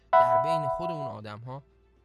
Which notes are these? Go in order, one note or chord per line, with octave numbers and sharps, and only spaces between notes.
E5 F#5 B5